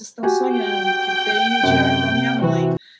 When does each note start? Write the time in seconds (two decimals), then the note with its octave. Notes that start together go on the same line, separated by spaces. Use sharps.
0.23 F#4 G4 G#5
0.55 G5
1.63 F#2 C3
2.11 C3
2.41 C3 E3 C4 F#4